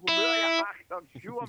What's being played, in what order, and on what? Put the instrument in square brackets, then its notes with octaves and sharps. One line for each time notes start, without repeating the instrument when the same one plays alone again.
[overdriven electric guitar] E4